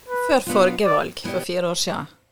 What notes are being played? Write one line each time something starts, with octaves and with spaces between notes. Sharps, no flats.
B4
B2 B3 D4 F4
D5
B2 B3 E4 G4 D5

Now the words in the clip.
før forrige valg, for fire år siden,